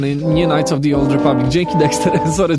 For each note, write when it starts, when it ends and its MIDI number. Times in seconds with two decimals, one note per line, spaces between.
0.22 0.73 52
0.22 0.73 55
0.22 0.73 60
0.22 0.73 61
0.22 0.73 71
0.22 0.73 72
0.90 1.51 42
0.90 1.51 47
0.90 1.51 58
0.90 1.51 62
1.66 2.34 59
1.66 2.34 62
1.66 2.34 63
1.66 2.34 69
1.66 2.34 71
1.66 2.34 81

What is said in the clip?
nie, nie Knights of the Old Republic. Dzięki Dexter, sorry,